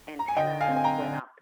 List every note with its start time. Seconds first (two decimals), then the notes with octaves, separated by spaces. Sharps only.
0.19 A#5
0.28 G#5
0.36 D3 D#5 G5
0.61 F5 G#5
0.68 C4
0.76 G#5
0.84 G5 A#5
1.00 D3